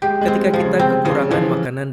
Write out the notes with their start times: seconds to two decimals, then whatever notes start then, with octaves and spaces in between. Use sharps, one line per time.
0.02 G#3 G4
0.21 G#3
0.28 C4
0.41 G3
0.53 F3
0.60 C#3
0.79 C3 C4
1.05 C#3 F3
1.31 E3 F3